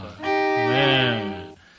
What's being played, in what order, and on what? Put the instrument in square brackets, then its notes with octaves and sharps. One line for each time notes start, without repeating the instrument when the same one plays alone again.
[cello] D#4 G4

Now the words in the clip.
はいはい。ね